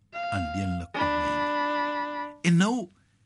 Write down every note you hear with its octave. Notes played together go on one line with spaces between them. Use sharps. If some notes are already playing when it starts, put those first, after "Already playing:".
F5
D4 B5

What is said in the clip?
alleenlik om my nie. En nou